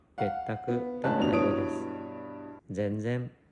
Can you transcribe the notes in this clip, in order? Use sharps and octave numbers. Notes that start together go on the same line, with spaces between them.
F5 F#5
B3
G1 A2 G#3 C#4 A5 F#6
E1 A#1 G2 B2 B3 F7
G2 B2 E4 C#5 D#6 D7